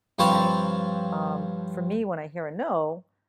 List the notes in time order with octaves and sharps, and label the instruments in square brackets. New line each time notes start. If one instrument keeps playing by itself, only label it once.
[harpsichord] G2 F3 C4 B4 C#5 A5